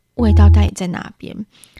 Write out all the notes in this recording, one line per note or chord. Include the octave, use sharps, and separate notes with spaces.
E2